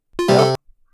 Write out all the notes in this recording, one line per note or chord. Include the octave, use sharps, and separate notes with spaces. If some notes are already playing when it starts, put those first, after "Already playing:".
F4
C3 G3 G4
A4